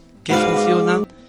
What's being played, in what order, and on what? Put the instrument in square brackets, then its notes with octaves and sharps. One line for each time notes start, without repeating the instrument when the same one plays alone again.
[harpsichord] G#2 D5 [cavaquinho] F#4 B4 F5
[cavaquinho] D6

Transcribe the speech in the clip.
que funciona